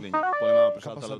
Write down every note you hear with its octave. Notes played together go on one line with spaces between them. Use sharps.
D#4
F#4
D5